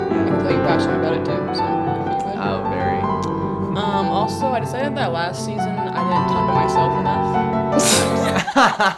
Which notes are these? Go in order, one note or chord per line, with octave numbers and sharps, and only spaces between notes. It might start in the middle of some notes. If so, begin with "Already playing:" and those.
Already playing: G1 F#2 F#4 G4
F#2 E4
G1 D4
G1 C4
D4
G1 E4
G1 F#4
G1 B4
G1 D5
E3 F#5
A5
E3 G5
G1 F#5
G1 G5
G3
G1
F#2 A5
G3 G5
F#2 C6
B5
E3
G3
G3
G3 A5
A5
E3 G5
G1 A5
A3 A5
C3
A3
C3
C3
A3
F#3 F#5
F#3 A5
F#3 C6
A5
C3 B5
B5
D2 A5
G5
C3 A5
B5
F#1 A5
F#3 B5
A5
F#1 G5
A3 F#5
A3 E5
A3 D5
F#2 C5
A3 E5